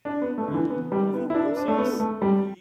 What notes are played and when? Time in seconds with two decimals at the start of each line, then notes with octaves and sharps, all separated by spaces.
0.05 D4
0.22 B3
0.38 A3
0.48 D3
0.54 E3
0.70 B3
0.92 G3
1.14 B3
1.30 E4
1.35 D4
1.57 D4
1.68 A3
1.78 B3
2.00 A3
2.22 G3